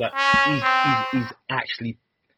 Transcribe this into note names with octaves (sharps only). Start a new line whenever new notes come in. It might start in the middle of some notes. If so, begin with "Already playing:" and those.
C#4
C4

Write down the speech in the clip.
like, he's, he's, he's actually